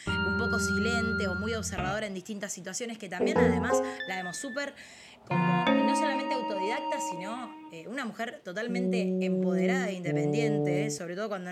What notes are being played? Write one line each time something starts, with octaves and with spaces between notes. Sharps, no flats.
F2 G#2 G3 A#5 F6
C#2 D3 A4 D#5 F5
G3 A3 B3
F2 A#3 B3 A4 B4 G#5
C4 G#4 C5 F#5
A6
D3 F3 B3 F4 A#5
A3 C#4 D#4 C5 C#5
F#3
D3